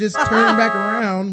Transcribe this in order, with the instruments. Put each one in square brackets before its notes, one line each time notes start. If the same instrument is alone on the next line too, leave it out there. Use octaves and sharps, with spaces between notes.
[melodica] G#4 C#5 E5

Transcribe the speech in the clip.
just turn back around.